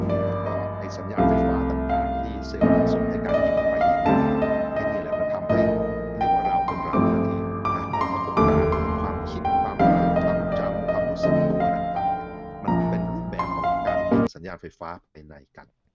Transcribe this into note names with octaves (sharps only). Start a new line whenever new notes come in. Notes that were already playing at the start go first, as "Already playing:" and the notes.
Already playing: A1 G2 F3 A#3
D5
D#5
C2 C3 F3 A3 F5
F5
A#1 A#2 A3 C4 D#5
D5
D#5
D#5
F5
D2 D3 G3 C4 A5
D#5
D#5
D#5
A#1 A2 F3 A#3 D#5
G5
G5
C6
A1 G2 F3 A3 C4 D6
D6
A#5
C6
F1 D#2 D3 A3 D6
C6
G5
F1 F2 D#3 G3 C4 F5
D#5
D5
D#5
D2 D3 F3 C4 D#5
F5
G5
A#1 A#2 F3 A#5
C6
F5
D#5
A#2 G3 A#3